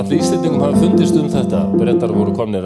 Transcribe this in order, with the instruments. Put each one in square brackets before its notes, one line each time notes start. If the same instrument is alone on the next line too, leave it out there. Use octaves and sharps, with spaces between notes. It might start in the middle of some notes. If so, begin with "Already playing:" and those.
Already playing: [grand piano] G2
F3
C4
F3
B3
G2
G2 A3
F3
F3
G2
G2
F3
F3
G2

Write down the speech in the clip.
allir Íslendingum hafa fundist um þetta? Brettar voru komnir